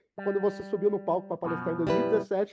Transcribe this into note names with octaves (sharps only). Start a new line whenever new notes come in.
G3
F#2 B2 F3
G3 E4 B4